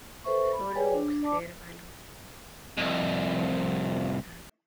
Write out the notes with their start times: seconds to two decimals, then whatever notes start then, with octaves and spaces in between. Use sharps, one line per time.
0.24 A4 B4 C5 E5 C#6
0.52 B5
0.75 G#4 B4 C#5 D5 G5 G#5
0.94 D4
1.23 D5 A5 D6
2.78 C2 F2